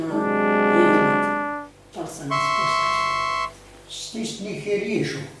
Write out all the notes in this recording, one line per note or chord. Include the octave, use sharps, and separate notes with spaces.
C3 F#3 G#3 D4
E5 C6 C#6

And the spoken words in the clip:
malo jenjati. Pol so nas pustili. Stisnih je rešil.